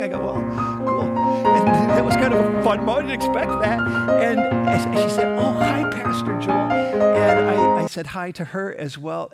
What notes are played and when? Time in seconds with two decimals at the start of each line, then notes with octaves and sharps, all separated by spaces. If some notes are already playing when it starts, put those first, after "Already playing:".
Already playing: C4
0.14 C2
0.35 A#2
0.58 A#2 D#6
0.80 C4
0.87 C6
1.01 A#2
1.16 A#5
1.23 C4
1.45 G#3 A#5
1.67 A#2 G#5
1.88 C2 D#5
2.10 A#2 F5
2.33 G#3 D#5
2.54 C2 D#5
2.76 C2
2.99 C2
3.20 C4 A#5
3.42 C2
3.49 D#6
3.64 A#2
3.78 F6
3.86 A#2
3.95 F6
4.08 C4 D#5
4.29 C4
4.37 F5
4.51 A#2
4.67 F5
4.73 A#2
4.95 G#3 D#5
5.18 G#3 F5
5.39 A#2 D#5
5.55 D#5
5.60 A#1 F5
5.83 G#3 F6
6.05 A#2 D#6
6.26 A#1
6.49 A#1 G#5
6.70 C4 F5
6.93 G#3
7.00 D#5
7.14 G#2
7.20 D#5
7.28 F5
7.36 G#3
7.58 C4 A#5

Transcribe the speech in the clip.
I go, "Whoa, cool. And that was kind of a fun moment. I didn't expect that. And she said, Oh, hi, Pastor Joel. And I, I said hi to her as well.